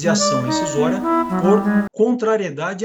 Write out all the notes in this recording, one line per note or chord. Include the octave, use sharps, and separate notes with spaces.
G#3
D5
D#4
B3
E4
F#3
G3
G#3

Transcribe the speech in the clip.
de ação rescisória por contrariedade